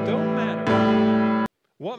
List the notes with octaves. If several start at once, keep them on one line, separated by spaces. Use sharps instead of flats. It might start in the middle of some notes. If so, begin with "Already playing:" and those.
Already playing: A2 E3 G3
A2 G3